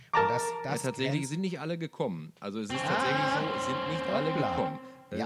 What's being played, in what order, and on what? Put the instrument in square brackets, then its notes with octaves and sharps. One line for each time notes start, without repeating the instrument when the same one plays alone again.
[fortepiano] A#4 A5 A#5 D6
[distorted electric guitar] C4 C#4